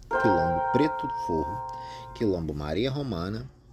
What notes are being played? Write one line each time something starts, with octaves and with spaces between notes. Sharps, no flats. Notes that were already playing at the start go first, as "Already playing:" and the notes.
A#4 C5 G5